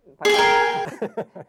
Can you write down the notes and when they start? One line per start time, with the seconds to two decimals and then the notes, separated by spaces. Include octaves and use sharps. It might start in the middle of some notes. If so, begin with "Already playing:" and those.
0.25 G#4
0.29 G#5
0.34 G5
0.38 A#4